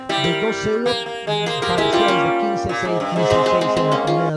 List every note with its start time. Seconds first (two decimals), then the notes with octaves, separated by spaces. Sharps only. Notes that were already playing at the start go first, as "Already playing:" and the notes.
Already playing: C4
0.09 G3 E4 G4
0.24 G4 A#4
0.86 A#3
1.06 A#3
1.27 G#3
1.46 A#3 G#4 C5
1.62 A#3 G4 A#4
1.77 G#3 E4 G4
1.93 G3 C#4 F4
2.08 A#3 C#4
2.69 A#2
2.85 G#2
3.00 G2
3.16 G#2
3.30 G#3 C4
3.46 G#3
3.61 G#3 C4
3.77 G#3 C4
3.92 A#3 C#4
4.07 C#4 F4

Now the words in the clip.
de 2-0, parciales de 15-6, 15-6 en la primera